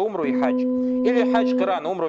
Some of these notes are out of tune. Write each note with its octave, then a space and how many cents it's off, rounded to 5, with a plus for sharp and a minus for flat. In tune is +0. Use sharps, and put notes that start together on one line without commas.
B3 +40